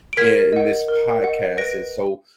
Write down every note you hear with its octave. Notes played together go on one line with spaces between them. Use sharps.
D7
A#4 G#6 B6
D#5 F#5
A#4
D#5 F#5
B4 A#6 D7